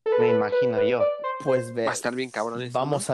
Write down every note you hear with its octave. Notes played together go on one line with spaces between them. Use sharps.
A4
B4
A4
B4
B4
B4
D5
C5
C5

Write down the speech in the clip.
Me imagino yo. Pues ve, Va a estar bien cabrón vamos ¿no?